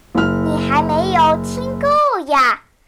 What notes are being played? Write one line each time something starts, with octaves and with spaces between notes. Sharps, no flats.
F#1 F6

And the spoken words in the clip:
你还没有听够呀？